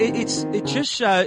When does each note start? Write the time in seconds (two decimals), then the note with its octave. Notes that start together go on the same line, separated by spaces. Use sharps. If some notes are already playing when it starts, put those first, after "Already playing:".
Already playing: A2 F3 B3 C4
0.08 D#3
0.37 D#3
0.65 C#3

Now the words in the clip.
It, it's it just show.